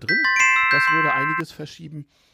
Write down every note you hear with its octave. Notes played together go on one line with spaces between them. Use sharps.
G6 B6
C6 A6
D7
C6 C7 E7
E6
G6
C6